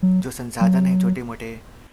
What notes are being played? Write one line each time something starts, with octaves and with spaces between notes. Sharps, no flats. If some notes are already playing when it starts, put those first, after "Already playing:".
F#3
F#3